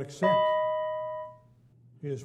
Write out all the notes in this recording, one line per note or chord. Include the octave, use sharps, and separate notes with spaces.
D#5 B5